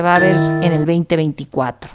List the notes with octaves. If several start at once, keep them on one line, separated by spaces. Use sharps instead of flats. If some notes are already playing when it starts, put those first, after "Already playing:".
D#3 E4 A6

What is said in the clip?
va a haber en el 2024.